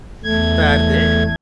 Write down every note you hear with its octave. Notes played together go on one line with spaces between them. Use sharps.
E2 A3 G#6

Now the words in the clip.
Ferdi. E,